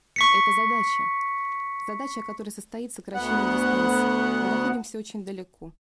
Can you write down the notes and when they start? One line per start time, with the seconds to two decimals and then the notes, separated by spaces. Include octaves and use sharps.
0.16 C#6 B6 C#7
3.14 D2 B3 F#5